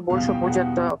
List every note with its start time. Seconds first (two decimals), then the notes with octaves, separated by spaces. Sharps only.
0.09 E2 B2 G3 F5
0.27 G5
0.44 E2 B2 G3 F#5